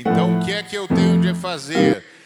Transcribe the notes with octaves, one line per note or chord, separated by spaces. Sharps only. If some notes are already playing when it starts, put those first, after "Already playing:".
A2 F3 A3 F#5
F2 C3 F3 A3
C3 D#3 G3 A#3 F5